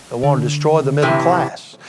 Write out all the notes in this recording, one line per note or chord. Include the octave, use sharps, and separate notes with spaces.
D3
A2 C3 E3